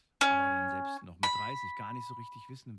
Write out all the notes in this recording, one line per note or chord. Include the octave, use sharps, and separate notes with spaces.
C#4
B5